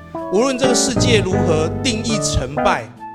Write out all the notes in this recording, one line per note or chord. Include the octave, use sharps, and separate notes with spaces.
E4
G3 A3 C#4 G4 F#5
A#1 G2 D#5
G1 G#3 B3
D3 D#5
B3 D#5 F5 G5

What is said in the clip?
无论这个世界如何定义成败